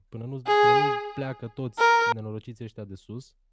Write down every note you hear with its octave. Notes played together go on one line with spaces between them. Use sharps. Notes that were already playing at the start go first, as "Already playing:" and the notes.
G#4
A#4